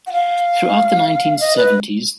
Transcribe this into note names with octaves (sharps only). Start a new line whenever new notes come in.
F#5
F5
D#5
B4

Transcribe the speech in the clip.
Throughout the 1970s,